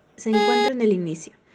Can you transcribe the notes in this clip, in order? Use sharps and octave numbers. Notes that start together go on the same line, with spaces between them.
G#4